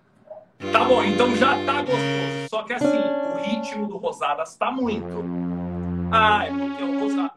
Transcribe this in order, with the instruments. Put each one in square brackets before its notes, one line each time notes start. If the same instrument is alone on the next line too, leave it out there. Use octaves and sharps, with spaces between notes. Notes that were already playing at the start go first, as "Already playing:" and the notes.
[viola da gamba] G2 F4
C#3 A#4
[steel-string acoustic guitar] C#4 D4
[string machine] F2
C#4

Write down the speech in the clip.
Tá bom, então já tá gostoso. Só que assim, o ritmo do Rosadas tá muito. Ah, é porque é o Rosadas.